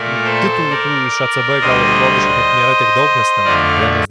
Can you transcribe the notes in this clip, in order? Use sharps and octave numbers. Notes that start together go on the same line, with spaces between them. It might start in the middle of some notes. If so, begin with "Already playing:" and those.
Already playing: A#2 A3 A#4 D5
A4 C5
A#4 D5
D2 D3 G3 C5 D#5
F2 D3 A3 D5 F5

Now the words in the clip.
Nu, titulų tų iš ACB gal ir logiška, kad nėra tiek daug, nes ten Brenos